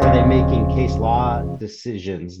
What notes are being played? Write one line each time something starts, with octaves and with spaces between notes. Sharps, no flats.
D#1 F2 C#3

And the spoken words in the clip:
are they making case law decisions